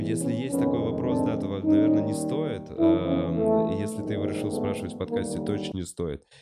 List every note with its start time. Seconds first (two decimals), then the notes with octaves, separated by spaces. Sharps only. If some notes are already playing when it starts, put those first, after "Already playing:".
Already playing: E2 C3 E3 G#3
0.21 B3 C#4
0.49 F2 C3 D#3 G#3 B3 C#4
1.07 C4 D4
1.64 D#2 D#3 G3 C#4 D#4
2.79 C#2 C#3 E3 D4 E4
3.07 B3 C#4
3.36 A3
3.93 A#1 G#2 D#3 G3
4.51 A3 B3
5.07 D#2 D3 G3 A#3